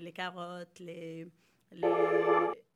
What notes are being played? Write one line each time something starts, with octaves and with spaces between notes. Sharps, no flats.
F4 G#4 A4 D5